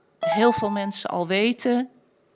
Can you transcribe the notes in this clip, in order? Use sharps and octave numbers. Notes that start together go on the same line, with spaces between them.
E5
G#5
A5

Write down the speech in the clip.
heel veel mensen al weten